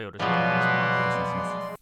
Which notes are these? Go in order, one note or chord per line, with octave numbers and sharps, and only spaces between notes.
B2 F3 F#3 G#3 B3 D5 C6